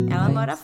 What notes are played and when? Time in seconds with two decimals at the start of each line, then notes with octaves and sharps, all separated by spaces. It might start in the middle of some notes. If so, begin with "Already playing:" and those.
Already playing: A2 F3 B3 F#4
0.11 C#3
0.28 C#3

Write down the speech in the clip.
ela pra mora isso.